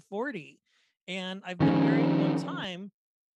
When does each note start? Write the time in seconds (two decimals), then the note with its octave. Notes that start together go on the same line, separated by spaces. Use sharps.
1.60 D#3 F3 C#4